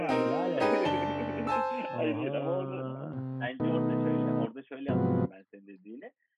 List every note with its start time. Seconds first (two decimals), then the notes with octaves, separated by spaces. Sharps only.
0.09 C4 D#4 A#4
0.60 C#4 D#4 G4 G#4 B4
0.85 F#1 D4 A5 G7
1.47 C5 G#5 A5 E6
3.13 C3
3.60 B2 D#3 A3 B3 D#4
4.89 G#2 C3 F3 F#3 B3